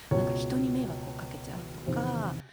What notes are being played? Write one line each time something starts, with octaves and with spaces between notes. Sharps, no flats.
C#2 B2 C#5
E2 C3 D#3 C5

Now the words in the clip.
なんか人に迷惑をかけちゃうとか、